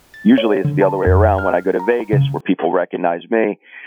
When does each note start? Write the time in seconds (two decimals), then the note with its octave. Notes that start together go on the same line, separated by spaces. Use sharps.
0.14 A6
0.38 C#5
0.65 D3
0.81 A5
1.07 F2
1.38 F6
1.79 A#5
2.13 C#3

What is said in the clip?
Usually it's the other way around when I go to Vegas where people recognize me.